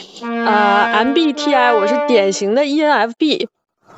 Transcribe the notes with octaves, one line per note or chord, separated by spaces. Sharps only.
A#3
D4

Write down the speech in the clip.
啊，MBTI 我是典型的 ENFP，